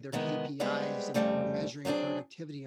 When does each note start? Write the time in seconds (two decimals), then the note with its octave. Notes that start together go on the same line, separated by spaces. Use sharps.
0.12 C3 D#3 G#3 B3
0.60 G3 G#3 B3 C4 G4 G#4
1.14 F2 A#2 C#3 G3 A3 C4
1.85 F#3 B3 C4 D4 G#4